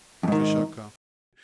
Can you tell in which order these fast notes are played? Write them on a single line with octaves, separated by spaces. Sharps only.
F2 G#2 D#3